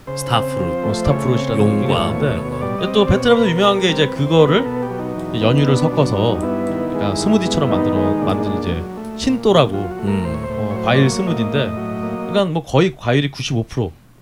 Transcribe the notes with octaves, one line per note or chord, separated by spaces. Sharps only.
C#3 C5
C4
F3
A3
D5
C#3 C#5
C4
F3
A3
B2
B2
C#5
G3 D5
D#5
C4
D5
C5
B2 C#5
B4
B2
A#4
G3 A#4
A#4
C4 A#4
B4
E2
C5
B3 B4
A#4
B2 A4
G4
F#3
D#4
E2
B3
B2 D4
F#3
G2 D#4
B3 E4
D#3
G#3
G2
B3
D#3 D#4
G#3 D#4
A#2 D4
D#4
A#2 D4
F#3
A3
A#2
A#2
F#3 F4
F#4
A3
A#4
A2 C5
C#5
C5
A2
C#5
F#3 C5
D5
A#3 C#5
A2 D#5
A2
F#3
A#3